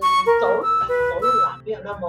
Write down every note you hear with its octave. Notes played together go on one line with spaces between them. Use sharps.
C#6
A#4
E6
B4
E6